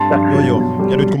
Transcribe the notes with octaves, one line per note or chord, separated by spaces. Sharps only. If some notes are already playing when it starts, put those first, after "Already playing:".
Already playing: G2 A5 C6
G2
F#3
B2
G3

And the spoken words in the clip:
että joo, joo. Ja nyt kun